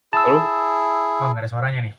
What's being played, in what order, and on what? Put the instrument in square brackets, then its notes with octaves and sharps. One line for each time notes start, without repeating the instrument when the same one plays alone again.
[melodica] E4 G#4 [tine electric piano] A5 E6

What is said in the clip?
Lalu Oh, nggak ada suaranya nih.